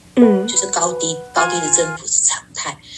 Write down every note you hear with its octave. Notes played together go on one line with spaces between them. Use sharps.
B4 F#5
F4 G#5